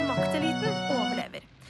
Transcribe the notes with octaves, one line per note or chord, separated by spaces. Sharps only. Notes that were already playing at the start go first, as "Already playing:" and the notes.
Already playing: F#1 E5
F#3
B2 F#5
F#3
B3